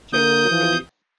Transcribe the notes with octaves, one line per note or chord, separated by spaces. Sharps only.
D3 A#3 A#4 D#6 G6
E3 F3 F4